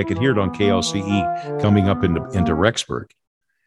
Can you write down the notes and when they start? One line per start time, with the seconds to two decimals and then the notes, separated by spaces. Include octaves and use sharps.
0.02 E4
0.15 E3
0.35 B3
0.58 A#3
0.82 E3
1.09 F4
1.41 D3
1.70 F4
1.82 B3
2.11 C3
2.32 A#3
2.50 C#4